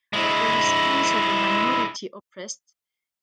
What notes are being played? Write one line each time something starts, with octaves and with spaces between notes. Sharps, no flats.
G#3 E4